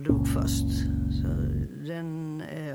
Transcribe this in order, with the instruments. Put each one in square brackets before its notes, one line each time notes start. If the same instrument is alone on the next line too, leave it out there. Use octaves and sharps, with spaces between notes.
[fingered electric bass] F#1 C#2 A#2 C#4